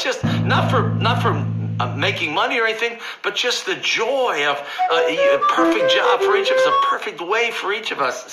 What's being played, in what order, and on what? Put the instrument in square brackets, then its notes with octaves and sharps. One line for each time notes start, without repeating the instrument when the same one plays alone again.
[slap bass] A2 E3 A#3
[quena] F#5
B4
C#5
D6
E4
C5
B4
G4
C5
C#6